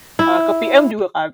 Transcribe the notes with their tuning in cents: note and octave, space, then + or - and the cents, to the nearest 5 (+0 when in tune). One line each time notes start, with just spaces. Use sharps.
E4 -5